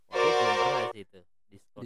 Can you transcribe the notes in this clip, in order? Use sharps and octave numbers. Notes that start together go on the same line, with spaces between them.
F#4 A#4 C5 D5